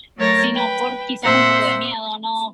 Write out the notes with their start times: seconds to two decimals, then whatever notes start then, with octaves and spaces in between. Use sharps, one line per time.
0.17 F#3 A3 A#4 C#5 A6 A#6
0.53 B4 G5
1.23 A#2 C4 C5 E5 F#5 C6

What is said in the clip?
sino por quizás un poco de miedo, ¿no?